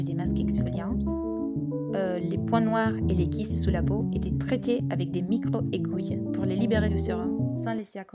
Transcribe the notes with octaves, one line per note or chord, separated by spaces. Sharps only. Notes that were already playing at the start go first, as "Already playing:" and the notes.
Already playing: C#3
E3
C#2
C#2
B2
G3
C#2
E4
A3
C#4
D3
B4
A3
E4
E3
A2
E3
A3
A2
E2
D3
A3
E2
D2
C#3
F#3
D2
C#3
G3
C#4
C#3
C#3
F#3
C#4
C#3
A2
E3
G3
A2
D4
B2
G3
E2
G4
A3
C#4
B2
E4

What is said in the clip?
et des masques exfoliants, euh, les points noirs et les kystes sous la peau étaient traités avec des micro-aiguilles pour les libérer du sérum sans laisser